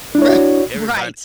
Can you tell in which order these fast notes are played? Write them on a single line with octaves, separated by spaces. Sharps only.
D4 E4 C#5 D5 F#4